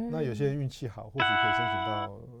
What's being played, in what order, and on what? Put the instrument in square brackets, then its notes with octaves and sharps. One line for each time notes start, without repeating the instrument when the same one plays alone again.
[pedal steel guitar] E4 F#5